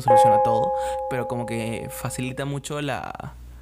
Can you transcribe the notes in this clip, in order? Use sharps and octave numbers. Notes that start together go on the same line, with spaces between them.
C5 G#5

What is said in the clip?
soluciona todo, pero como que facilita mucho la,